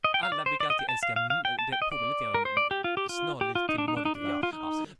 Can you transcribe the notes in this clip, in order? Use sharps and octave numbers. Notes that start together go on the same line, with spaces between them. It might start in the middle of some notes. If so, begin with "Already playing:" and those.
D#5
G5
F5
D5
C5
D5
D#5
G5
A5
F5
F5
F5
G5
A5
G5
D#5
D5
A#4
C5
D5
G4
F4
G4
F4
G4
F4
D#4
D4
D#4
D4
D#4
D4
F4
D#4